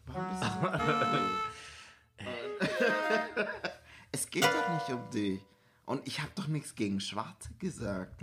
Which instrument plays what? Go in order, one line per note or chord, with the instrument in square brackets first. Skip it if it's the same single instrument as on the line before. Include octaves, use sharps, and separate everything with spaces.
[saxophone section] F#3
[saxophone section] D3 A#3 [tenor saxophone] A4
[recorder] G#4
D#5
[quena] C5
[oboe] D#4
[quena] F5
[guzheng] B4 D5 F5 F#5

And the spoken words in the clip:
Warum bist du so empfindlich? Es geht doch nicht um dich. Und ich habe doch nichts gegen Schwarze gesagt.